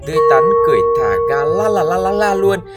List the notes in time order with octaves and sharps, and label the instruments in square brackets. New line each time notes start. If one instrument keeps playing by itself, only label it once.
[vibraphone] A#4 C#6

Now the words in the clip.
tươi tắn, cười thả ga la la la la la luôn.